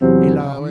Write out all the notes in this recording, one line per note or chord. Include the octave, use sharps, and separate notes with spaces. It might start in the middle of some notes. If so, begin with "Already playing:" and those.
Already playing: E2 C3 F#3 C4 G4